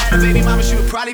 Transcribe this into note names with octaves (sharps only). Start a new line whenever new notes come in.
F3 G6
A#2